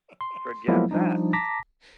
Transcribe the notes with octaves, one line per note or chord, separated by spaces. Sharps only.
C6
F3 F#3 G#3 A#3 B3 E4
F3 G3 D4 D#4
A5 A#5 D6 A#6 B6